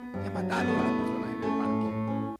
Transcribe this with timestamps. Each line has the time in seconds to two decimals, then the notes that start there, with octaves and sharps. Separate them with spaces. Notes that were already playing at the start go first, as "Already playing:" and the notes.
Already playing: B3
0.14 G2
0.35 F#3
0.56 G2 B3
0.68 A3
0.78 B3 E4
0.99 E4
1.21 E4
1.42 A3 C#4
1.64 A2
1.86 A2
2.07 C#4